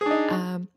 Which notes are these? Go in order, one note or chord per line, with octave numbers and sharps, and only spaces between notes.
D4 D#4 G#4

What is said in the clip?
a,